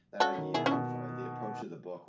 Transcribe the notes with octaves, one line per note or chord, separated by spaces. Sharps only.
C#4 F#4 A4
D#3
B2 E4 G#4
C#4 E4
B2